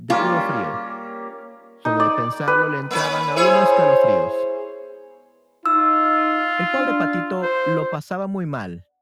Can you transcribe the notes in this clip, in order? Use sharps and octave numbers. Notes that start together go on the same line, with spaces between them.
G3 A#3 C#4 F4
D#4
D5
B4
A#3 C#4 B4
E4 G#4 C5 C#5
D#4 F4 E6
D4
F4 C5